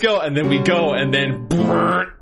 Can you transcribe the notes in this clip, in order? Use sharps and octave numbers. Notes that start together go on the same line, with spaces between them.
D3 G3 C#4 F#4
B2 A3 E4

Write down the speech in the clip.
go. And then we go, and then brrrt,